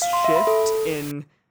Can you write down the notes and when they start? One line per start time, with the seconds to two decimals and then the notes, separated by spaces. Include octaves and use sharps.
0.02 F5
0.13 C6
0.24 E5
0.36 B5
0.47 A4